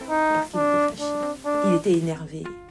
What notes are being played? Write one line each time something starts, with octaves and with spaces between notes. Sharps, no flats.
D#4
D4
D4
D4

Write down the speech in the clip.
parce qu'il était fâché. Il était énervé.